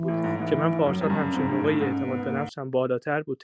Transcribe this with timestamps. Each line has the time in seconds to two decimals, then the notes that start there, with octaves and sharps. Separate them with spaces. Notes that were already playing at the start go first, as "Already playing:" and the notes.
Already playing: E3
0.08 A2
0.24 G#2
0.40 G#2 E3
0.86 F#2 F#3
1.01 F#2 G3
1.10 G2
1.17 C#4
1.34 G#2 C4
1.49 A2 D4
1.64 A2 D4
1.81 G#2 C#4
2.04 B3
2.27 A#3